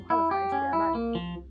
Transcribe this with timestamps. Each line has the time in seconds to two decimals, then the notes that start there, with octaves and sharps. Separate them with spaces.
0.10 E4
0.31 G4
0.52 C#4
0.73 E4
0.95 A#3
1.15 F3